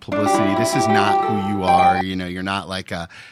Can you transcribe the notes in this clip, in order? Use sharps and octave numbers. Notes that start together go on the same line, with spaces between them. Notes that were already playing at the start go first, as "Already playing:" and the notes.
D4
G4
E4
E4
G4
G4
G4
A4
G5
G5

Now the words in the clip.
publicity, this is not who you are. You know, you're not like a